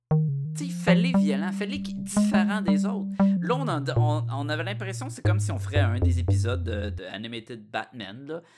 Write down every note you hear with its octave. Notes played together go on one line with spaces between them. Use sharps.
D#3
C#3
D#3
F3
F3
G3
G#3
G#3
G3
G3
G3
F3
D#3
C3
A#2
G#2
G2
G2
F2
G2
F2